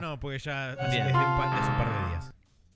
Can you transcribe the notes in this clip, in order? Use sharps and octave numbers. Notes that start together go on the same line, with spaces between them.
C3 C#5 F#5
F4 A4 C6 F6
G#1 G#2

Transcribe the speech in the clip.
no, no, porque ya hace- es de, un de hace un par de días.